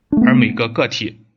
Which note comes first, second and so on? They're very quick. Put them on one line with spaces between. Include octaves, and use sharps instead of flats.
D4 A3 B3